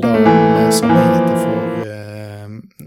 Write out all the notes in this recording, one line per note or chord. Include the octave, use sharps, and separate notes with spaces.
A#3
A3
E3
A3
A#3
E3
F3